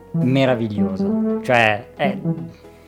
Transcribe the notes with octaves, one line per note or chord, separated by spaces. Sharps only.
E3
A3
G3
G3
A3
G3
E3